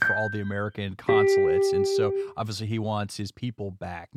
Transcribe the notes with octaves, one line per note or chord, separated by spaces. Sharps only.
G6
G4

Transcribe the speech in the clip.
for all the American consulates. And so obviously he wants his people back.